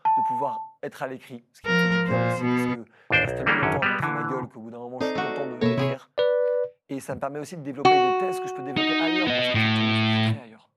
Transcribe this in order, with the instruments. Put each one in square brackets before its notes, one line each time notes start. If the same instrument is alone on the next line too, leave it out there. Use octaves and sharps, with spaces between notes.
[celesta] A5
[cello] F3 A#4
A#2 C5
B2 B3
[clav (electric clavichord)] A1 D#2 D4 C5 G5
B1
E3 G3 G#3 A#3 C#4 D4
G#1 F#2 D3 C#4
G3 G#3 B3
D3 E3
[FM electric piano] C4 A4 D5 [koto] D#4
[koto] A3 F#4
[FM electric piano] B2 A#3 A4 [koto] C#5 E5
[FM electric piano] C3 [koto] E4 G#4 C#5
[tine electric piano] B4 D5
[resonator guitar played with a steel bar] F#4
[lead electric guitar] D#4
B3 D#5
A2